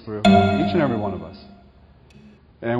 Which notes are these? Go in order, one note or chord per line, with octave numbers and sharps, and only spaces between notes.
G2 F5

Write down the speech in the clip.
through. Each and every one of us. And